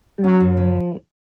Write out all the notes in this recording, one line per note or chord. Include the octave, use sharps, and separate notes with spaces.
F#3 C#4
F#2
C#3